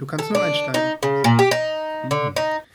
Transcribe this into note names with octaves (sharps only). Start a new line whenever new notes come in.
A4
D4
D#4
C#3
A#2
G4
D#4
D3
D#4